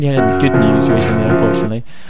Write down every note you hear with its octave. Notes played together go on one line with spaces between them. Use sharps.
F#2 F#4
C#3 F3
F#2
C#3 F3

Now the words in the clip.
really had any good news recently, unfortunately.